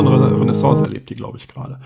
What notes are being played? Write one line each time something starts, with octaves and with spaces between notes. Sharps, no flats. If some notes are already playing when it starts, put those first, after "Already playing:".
Already playing: G#2 D#3 G#3 G#4
D#3 G#3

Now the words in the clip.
eine Renaissance erlebt, die glaube ich gerade.